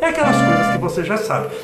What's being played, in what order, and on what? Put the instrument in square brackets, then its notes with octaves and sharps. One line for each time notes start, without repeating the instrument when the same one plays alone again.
[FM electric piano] C3 A#3 C#4 [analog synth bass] G#3 [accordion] D5 [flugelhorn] F5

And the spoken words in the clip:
É aquelas coisas que você já sabe.